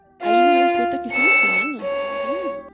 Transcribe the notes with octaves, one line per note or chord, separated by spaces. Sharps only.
F4
E6 C#7
C#5